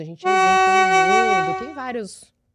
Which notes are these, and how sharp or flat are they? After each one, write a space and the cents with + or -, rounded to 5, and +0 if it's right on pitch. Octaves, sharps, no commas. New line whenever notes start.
F#4 +35